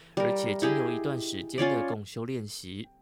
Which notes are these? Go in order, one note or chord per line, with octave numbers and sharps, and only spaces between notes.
G3 A#4
E4 G4 G#4 D#5
C#4 F4 C#5 D5